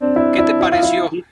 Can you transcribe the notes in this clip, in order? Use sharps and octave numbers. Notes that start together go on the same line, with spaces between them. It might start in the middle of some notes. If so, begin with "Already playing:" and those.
Already playing: C4 D4
E4
E4
E4
F4
E4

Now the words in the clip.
¿Qué te pareció